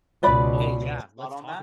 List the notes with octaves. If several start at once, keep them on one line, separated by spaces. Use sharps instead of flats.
C#2 B2 B4 D5 B5